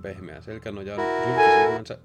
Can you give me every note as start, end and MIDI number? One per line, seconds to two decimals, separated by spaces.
0.97 1.77 64
0.97 1.77 66
0.97 1.77 70
1.38 1.68 69
1.38 1.65 80